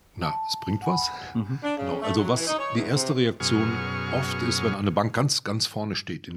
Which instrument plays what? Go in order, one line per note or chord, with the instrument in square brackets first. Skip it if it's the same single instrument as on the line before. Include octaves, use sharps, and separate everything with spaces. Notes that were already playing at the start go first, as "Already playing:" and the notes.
[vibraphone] A5
F#5 G#5 B5
[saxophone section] D4
C#3
A3
F#3
E3
D#4
C#5
E2
C3
[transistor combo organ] F#2 B2 G#4 C#6 F6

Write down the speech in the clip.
Na, es bringt was. Mhm. Genau. Also was die erste Reaktion oft ist, wenn eine Bank ganz, ganz vorne steht in